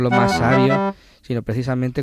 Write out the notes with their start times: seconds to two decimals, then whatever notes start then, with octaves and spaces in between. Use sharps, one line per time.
0.11 G3 F#5
0.30 E2 F#5
0.50 G3 E5
0.69 G3 E5